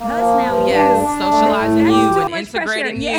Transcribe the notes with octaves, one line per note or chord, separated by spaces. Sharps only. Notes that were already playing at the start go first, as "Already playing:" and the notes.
Already playing: A#3
F3
G2
D4
D4
A3
A2
G4